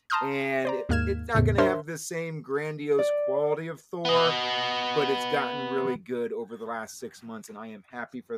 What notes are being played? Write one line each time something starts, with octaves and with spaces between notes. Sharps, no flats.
A5 A#5 C6 D#6 F6 G6
C5 D5 A#5
D#2 G#2 A#3 F6 G#6 E7
E2 A2 C#3
D4 A#4 C5 C#5 E5 C6
D5
B3 D#5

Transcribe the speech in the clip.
And it, it's not going to have the same grandiose quality of Thor, but it's gotten really good over the last six months, and I am happy for